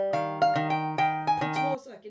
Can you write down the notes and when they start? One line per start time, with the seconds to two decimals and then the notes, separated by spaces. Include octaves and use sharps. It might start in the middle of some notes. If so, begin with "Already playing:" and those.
Already playing: G3
0.13 D#3 F5
0.42 F5
0.55 D#3
0.70 G5
0.98 D#3 G5
1.27 G#5
1.41 D#3
1.56 G5